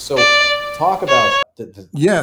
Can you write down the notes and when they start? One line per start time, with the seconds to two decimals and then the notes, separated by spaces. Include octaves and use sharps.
0.17 D5
1.08 C#5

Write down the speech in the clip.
So talk about the, the yeah.